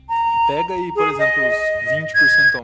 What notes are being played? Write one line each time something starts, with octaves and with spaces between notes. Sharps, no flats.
A#5
G#4
D#5
D#5
G#6